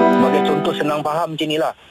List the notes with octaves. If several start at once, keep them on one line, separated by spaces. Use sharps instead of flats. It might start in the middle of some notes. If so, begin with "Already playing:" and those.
Already playing: G3 B3 E4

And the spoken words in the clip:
Sebagai contoh senang faham macam inilah.